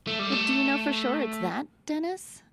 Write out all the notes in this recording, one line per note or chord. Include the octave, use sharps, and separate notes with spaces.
A3
G3
A3